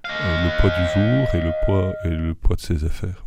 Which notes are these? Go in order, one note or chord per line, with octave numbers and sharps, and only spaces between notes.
D#5 F5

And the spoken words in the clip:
euh, le poids du jour et le poids, et le poids de ses affaires.